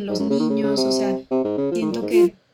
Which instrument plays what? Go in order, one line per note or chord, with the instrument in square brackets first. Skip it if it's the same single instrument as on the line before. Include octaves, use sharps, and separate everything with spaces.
[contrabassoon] G#2
F#2
C#3
D#3
C#3
C#3
C3
C3
G#2
C#3
F3
D#3
A#2
G#2
[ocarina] F4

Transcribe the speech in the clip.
los niños, o sea, siento que